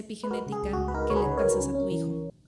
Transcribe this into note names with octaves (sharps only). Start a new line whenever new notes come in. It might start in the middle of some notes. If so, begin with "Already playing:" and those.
B4
G#3 F#4 A#4
C#3
G#4
C#2
F#4
G#3
B4
D#4 F#4 A#4
C#3 C#5
G#4 B4
C#3
B4
A#4 C#5
C#2
C#4
C#4
E3
E3